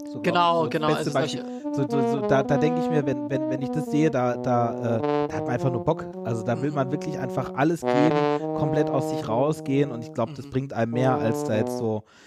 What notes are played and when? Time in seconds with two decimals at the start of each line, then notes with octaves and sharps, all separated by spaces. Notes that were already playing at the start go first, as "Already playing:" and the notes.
Already playing: D4
0.48 B3
0.75 A#3
1.04 B3
1.61 D4
1.89 A#3
2.17 G#3
2.45 B3
3.02 D4
3.30 D#4
3.58 B3
3.87 A#3
4.15 B2
4.99 D3
5.29 D#3
5.56 F3
5.84 F3
6.13 F#3
6.69 F#3
7.83 B2
8.10 D3
8.40 D#3
9.24 D3
9.53 D#3
10.93 D3
11.50 B2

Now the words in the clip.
So, Genau, so genau, also Beispiel. So, so, so, da, da denke ich mir, wenn, wenn, wenn ich das sehe, da, da, äh, da hat man einfach nur Bock. Also da will Mhm. man wirklich einfach alles geben, komplett aus sich rausgehen und ich glaube, Mhm. das bringt einem mehr, als da jetzt so